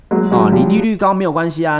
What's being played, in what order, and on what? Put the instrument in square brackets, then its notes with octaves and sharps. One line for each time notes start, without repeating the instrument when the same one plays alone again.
[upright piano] F#3 G#3
F#3 G#3
F3 G3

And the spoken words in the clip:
啊。你利率高没有关系啊。